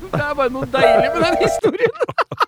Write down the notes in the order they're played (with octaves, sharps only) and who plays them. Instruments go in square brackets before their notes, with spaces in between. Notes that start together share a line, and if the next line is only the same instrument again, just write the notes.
[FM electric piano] A#4 D5 E5 F5 G5